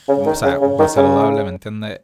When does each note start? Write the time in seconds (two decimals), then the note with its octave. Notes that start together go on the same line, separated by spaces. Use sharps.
0.09 C#3
0.26 D#3
0.44 C#3
0.61 C#3
0.79 D#3
0.97 C#3